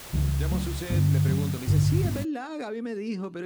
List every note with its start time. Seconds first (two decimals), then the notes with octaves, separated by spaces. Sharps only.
0.13 C#2 C#3 E3 G3
0.51 F#3 A3
0.90 A1 G2 D3 G3 B3
1.28 F#3 A3
1.67 A1 G2 D3
2.05 G3 B3